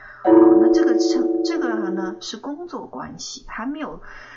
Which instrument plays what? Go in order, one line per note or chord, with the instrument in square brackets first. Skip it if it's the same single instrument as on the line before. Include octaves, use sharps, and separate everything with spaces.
[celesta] E4 F4 A4 C#5 D5 F#5